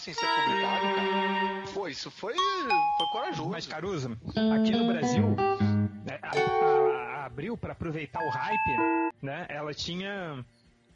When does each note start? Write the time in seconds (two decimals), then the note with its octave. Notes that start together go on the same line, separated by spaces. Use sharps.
0.18 E4 A#4 A#5
0.51 G3
2.38 C#6
2.70 G#5
3.00 G7
4.37 A3
4.73 A#3
5.03 B3
5.17 G#2
5.38 G4
5.60 G#2
6.33 F#4 A4 G5
8.16 A5 G#6
8.51 A5 E7
8.78 E4 A#4